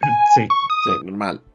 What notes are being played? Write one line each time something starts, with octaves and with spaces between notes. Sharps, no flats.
G#5
C#6
D#6